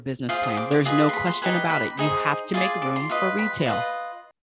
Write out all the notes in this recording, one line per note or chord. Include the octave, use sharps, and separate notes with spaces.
F4 G#4 C5 F5
D#6
D6
D6
F4 G#4 B4 D#5
C6
B5
C6
D#4 G4 B4 G#5
B5
D#4 G#4 C5
F4 G#4 D5 C6
D6
C6
F4 B4 D#5
B5
F4 B4 D#5